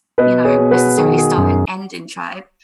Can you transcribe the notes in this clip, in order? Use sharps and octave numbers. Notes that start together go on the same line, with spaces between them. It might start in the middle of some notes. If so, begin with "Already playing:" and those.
B2 B4 D#5
G#4 C#5
B2
F#4 B4
D#3 G#4
F#4
G#4
F#2